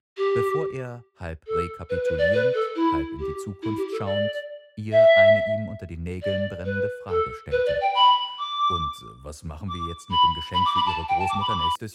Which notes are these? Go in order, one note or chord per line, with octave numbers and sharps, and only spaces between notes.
G4
A4
B4
B4
D5
B4
A4
E4
G4
E4
G4
A4
D5
E5
D5
B4
A4
B4
D5
G5
B5
D6
D6
B5
B5
D6
B5
A5
G5
A5
D6
B5
D6
B5